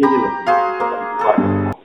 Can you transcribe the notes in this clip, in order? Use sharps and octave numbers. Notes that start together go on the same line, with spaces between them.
G4 A#5 B5
F#4 G#4 C5 F5
A#3
G#4 A4
G1 G2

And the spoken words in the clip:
ini gitu, tetap di suara kosong.